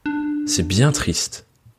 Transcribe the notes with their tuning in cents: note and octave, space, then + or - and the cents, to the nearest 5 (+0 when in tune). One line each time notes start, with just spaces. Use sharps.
D4 +15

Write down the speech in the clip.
c'est bien triste